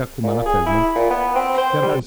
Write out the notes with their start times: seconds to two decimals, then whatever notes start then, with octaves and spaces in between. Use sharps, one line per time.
0.23 A#2
0.46 G#4
0.66 E4
0.95 A#2
1.10 B3
1.35 C4
1.57 C5
1.82 G3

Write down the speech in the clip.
acum la fel, nu? Chiar da, poți